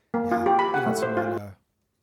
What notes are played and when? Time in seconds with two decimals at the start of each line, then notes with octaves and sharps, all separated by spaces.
0.14 A#3
0.32 F4
0.46 G4
0.59 B5
0.74 F#5
0.86 A3
1.02 C5
1.17 F4